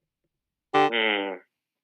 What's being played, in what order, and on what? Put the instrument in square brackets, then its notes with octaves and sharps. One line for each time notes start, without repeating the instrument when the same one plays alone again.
[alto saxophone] D3 [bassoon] G4